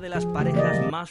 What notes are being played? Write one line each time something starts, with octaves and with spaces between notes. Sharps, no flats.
F3 G#4
C#3 E3 A3 G4
A#3 D5 D#5
G3